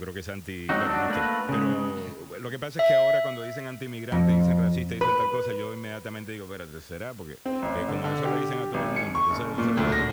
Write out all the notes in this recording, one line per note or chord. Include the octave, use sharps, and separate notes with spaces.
F#3 G#3 C4 D#4 F#4
D4 F#4
A3 A#3 B4
C#3 G#3
E5
F2
B4
C4
A1
D3
D3
G4
G#1
C#7
C#6
F#1
A#2
D2
A#6